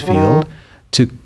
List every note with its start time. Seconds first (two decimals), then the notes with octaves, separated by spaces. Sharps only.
0.01 D3
0.07 F#3
0.13 D#3